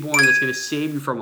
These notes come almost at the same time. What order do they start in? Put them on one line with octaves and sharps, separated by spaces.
D7 G#6 D#7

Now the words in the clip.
born that's going to save you from